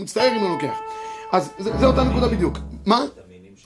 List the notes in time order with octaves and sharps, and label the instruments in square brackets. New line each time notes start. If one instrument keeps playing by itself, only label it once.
[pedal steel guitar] A4
[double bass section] C#2 D3 E3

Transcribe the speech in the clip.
מצטער אם הוא לוקח. אז זה, אותה נקודה בדיוק. מה?